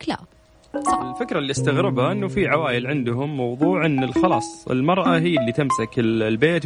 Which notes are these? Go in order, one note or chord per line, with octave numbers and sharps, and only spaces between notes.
D4 C#5
E4 F#5 C#6
C3 A#4
D4
G5
E4
G#5
C4
E5
C6